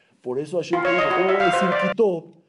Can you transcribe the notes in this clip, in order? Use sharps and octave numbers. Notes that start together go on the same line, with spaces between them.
F4
C#5
D#5
F#4
E5
F5
C5
D5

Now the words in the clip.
Por eso Hashem que dijo, ¿cómo voy a decir quitó?